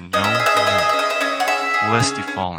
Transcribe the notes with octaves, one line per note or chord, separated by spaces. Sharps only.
C#4 D#5
E5
G#4 D#5
E5
D#5
G#4 E5
D#5
C#4 E5
D#5
E5
C#4 D#5
F#5
G#4 E5
G#4
C#4
C#4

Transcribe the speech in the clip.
no, no, lest you fall